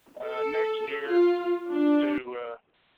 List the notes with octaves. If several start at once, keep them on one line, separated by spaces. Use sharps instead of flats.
A4
F4
D4